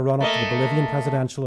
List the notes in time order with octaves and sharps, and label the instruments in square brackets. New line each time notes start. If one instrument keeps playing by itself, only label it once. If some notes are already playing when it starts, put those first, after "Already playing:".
[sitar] A3 A#3 D#5